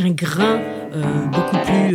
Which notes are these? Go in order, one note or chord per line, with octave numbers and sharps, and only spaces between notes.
G#2 D3 A3 B3
G#1 C#2
B3 C4 D4 G4 C5
C#3 E3 G3 B3 C4 D4
D3 D#3 F3 G3 A3 A#3